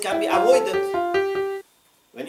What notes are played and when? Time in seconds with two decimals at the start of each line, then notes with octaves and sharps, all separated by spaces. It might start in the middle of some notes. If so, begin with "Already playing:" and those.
0.12 E4
0.33 F4
0.53 A4
0.73 G4
0.94 F4
1.14 G4
1.35 G4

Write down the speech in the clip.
can be avoided. When